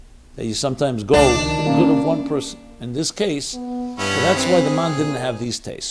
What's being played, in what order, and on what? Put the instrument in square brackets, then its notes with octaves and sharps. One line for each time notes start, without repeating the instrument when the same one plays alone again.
[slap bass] C#2 C3 F3 [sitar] D4
[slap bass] D#3
[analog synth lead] A#3 [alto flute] C#4
[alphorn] B3
[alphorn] G2 [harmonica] B3 C#4 E4
[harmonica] E3 [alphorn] C4
[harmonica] G#4
[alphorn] A#2